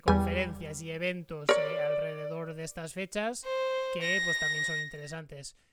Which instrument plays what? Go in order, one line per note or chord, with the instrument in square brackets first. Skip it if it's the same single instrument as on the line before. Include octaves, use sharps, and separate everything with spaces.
[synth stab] E2 G3 [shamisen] G#5
[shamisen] A#4 C#5 [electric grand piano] D5
[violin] C5
A#6